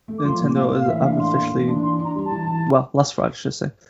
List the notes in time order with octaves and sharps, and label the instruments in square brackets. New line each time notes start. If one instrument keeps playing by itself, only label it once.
[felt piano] A3
[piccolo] D6
[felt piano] F3 [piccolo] C6
[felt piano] A#2
[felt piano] A2 [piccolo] F5
[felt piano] A#3
[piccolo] F5
[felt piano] E3 [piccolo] E5
[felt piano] D4 [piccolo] F5
[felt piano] A2 [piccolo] C6
[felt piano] A#3
E3
D4
[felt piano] E3 [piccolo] C6
[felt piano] D4
[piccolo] A#5
[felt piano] G3
[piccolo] A5
[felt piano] E3
E3